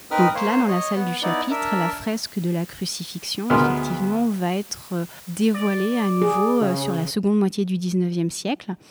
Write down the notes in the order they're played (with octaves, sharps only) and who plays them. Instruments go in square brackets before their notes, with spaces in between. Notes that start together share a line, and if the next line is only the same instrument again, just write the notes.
[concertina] C4 D#4 A#4 B4 D#6 F6
A#3 C5 C#5
C#5 D#5
B3
B3 D#4 E4 D5
D4 A#4 E5
[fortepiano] D2 G#3 B3 A#4 C6 F6
[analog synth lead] D5
[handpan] G#4
[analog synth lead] C#3